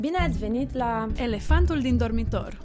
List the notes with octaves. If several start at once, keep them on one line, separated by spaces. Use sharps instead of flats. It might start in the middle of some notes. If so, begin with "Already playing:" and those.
E3
C4
B1
E3
D4
D#3
D2
A2
E2
C#2
A2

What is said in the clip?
Bine ați venit la Elefantul din dormitor.